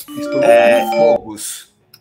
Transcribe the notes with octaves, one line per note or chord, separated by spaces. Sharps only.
D4
D5
F4
D5
F4 F5
A3 G5
F4 G5
A3 D5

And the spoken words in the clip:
Estourou é, um fogos.